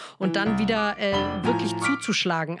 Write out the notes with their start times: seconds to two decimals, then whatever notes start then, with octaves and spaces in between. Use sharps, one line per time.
0.22 E3
0.46 C2
0.77 D6
1.12 F1 D4 B5 G7
1.43 A2 F3 G#5 A#5
1.82 C#6 D6 F6 B6 D7